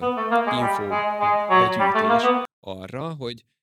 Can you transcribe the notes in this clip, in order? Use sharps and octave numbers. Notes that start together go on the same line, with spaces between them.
B3
A3
A#3
G#3
G3
G#3
G#3
F#3
G3
A3
A#3
B3